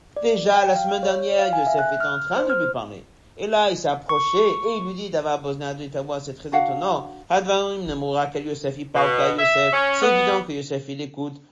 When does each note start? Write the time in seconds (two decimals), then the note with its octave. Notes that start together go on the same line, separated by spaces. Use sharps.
0.17 D5
0.56 G5
0.75 F5
1.03 C#5
1.39 F5
1.53 G#5
1.67 E5
1.79 F#6
2.00 F6
2.36 C5
2.50 F6
4.09 C#6
6.52 D4 F#4 F5 F#5
8.95 B2
9.39 E5
9.73 C#4
10.02 B3